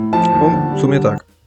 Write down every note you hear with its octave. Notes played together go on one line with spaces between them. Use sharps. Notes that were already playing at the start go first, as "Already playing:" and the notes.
Already playing: A2
F3 A5
D#2
D3
G3
D3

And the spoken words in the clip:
O, w sumie tak.